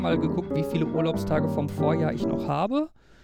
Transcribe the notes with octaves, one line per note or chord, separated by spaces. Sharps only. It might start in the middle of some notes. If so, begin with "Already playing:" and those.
Already playing: E2
C#3 E3 A#3 D#4
G3
C#4 G#4
A#3
E4 A#4 E5
G2
D#3 A#3 C#4
G2
D#3 A#3 C#4 G4
A#2
G3 A#3 C#4 E4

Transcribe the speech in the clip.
mal geguckt, wie viele Urlaubstage vom Vorjahr ich noch habe.